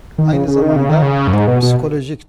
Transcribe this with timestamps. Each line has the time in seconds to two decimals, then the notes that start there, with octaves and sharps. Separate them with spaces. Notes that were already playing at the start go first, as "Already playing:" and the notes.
0.18 D#3
0.33 C#3
0.48 C#3
0.62 D#3
0.76 C#3
0.89 D#3
1.02 C#3
1.27 F#2
1.33 G#2
1.48 B2
1.63 B2